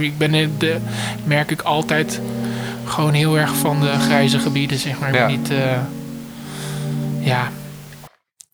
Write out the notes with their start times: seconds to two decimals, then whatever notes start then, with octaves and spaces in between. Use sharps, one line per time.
0.11 A#2 F3 G#3
1.66 B2 G3 A#3
3.20 D3 G3 A#3 C#4
4.75 D3 F3 A#3 C#4
6.30 D3 G3 A#3